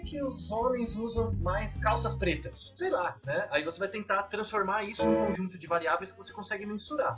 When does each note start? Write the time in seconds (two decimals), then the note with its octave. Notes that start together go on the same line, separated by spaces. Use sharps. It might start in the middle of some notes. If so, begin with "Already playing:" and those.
0.03 E2
0.61 F#3
0.88 D3
1.17 G2
1.29 F#1 F2
1.76 C2
4.99 D#2 A3 E4 A#4 C#5 A5